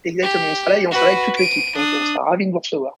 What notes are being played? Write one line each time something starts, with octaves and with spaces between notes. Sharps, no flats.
G4
F#4 B4
D7 D#7
D4 D#6